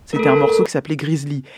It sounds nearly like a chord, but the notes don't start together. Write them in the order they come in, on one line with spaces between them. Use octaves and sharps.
A#4 A3 A4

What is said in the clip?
C'était un morceau qui s'appelait Grizzly.